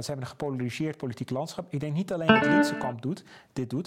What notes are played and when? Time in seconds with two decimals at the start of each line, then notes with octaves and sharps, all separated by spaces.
2.29 A3
2.36 A4
2.42 D4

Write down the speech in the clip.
Ze hebben een gepolariseerd politiek landschap. Ik denk niet alleen dat het linkse kamp doet, dit doet.